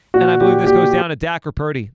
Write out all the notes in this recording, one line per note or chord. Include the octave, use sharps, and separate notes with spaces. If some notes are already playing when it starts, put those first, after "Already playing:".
A#2 F#4
A#2 G4
A#2 G4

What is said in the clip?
And I believe this goes down to Dak or Purdy.